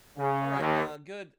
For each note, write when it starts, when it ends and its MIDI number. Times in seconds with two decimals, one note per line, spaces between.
0.18 0.57 49
0.60 0.81 39